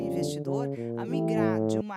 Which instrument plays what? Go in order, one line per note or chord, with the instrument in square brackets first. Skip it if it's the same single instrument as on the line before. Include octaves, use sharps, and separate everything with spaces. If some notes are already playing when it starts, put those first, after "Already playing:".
Already playing: [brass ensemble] F2 C#3 G3 C#4 F4
[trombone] D3
C#3
A#2
[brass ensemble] E3 A3 E4 G4
[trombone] A2